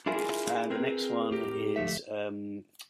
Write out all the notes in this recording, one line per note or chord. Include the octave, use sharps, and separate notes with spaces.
D4 E4 F4 G#4 A#4 E5
C4 G#4 A#4 B4
A2 G4 A#4
D2 F3 A3 E5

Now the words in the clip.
And the next one is um,